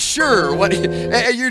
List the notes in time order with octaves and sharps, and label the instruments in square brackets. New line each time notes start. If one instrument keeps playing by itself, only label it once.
[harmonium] E2 F3 [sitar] C5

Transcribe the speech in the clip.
sure what you're